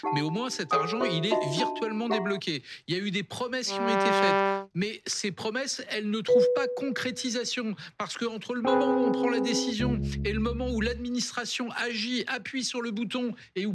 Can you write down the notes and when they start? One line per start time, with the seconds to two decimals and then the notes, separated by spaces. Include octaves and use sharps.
0.03 D#4 G4 F#5 A5
0.71 G#4 A4 C#5 F#5 G#5 D#6
1.01 F4 G4 C5 E5
1.31 D#4 F4 F#4 D#5 E5
1.57 D4 F#4 A5
2.10 G4 G#4 E5 F#5 A#5 C6
3.67 G3
6.28 B4
8.65 C4 G#4 B4
9.80 C#2